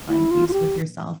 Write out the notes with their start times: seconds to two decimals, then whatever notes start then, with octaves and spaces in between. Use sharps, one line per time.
0.09 E4
0.31 F4
0.48 F4
0.53 G4